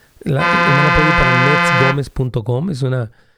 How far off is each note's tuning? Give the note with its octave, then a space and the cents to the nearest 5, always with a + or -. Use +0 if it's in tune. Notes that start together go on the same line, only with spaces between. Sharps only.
F3 -15 C5 -40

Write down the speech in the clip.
la, hermana puede ir para netsgomez.com, es una,